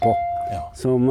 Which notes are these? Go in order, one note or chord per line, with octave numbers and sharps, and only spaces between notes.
F5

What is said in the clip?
på. Ja. Som,